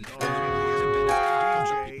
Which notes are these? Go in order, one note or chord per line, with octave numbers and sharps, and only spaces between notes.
C#3 B3 F#4 G#4
G#4 F5 G5 G#5